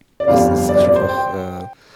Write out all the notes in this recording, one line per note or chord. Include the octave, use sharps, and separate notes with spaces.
D5
G1 F2 C3 G3 F5
D5
D5
C5
G5